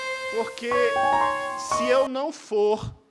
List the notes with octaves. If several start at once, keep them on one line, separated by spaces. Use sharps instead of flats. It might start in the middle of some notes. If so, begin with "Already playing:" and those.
Already playing: C5
C#5 C#6
G5
G#5
A#5
C6
D#5 C#6